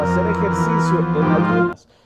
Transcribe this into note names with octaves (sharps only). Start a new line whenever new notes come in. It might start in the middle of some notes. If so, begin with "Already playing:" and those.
Already playing: F2 A#4
E3
E2
F3
G#2 G4
F4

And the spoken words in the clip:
hacer ejercicio en ayunas.